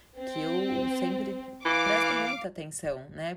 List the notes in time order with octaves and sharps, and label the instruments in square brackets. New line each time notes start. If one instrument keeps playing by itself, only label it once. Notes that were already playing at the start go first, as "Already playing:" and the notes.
[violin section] C4
[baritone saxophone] E3 [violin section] F5 D6